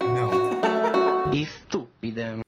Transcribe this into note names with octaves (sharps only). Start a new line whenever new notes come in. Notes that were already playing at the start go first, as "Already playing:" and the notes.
F#4
F#4
A3
F#4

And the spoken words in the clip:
Não. Estúpida.